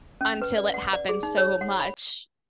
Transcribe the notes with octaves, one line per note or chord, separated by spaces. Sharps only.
C#4
B4
D5
F#5
D5
G#4
D#4
C#5
F#5
B5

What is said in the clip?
until it happens so much